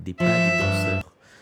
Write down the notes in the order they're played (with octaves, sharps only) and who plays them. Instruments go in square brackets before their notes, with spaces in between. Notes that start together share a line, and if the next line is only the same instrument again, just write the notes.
[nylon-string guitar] F3 [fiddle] E5
[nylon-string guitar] G2